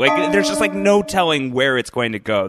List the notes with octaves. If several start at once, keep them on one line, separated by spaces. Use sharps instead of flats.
D4 D#5 F5 A5 D#6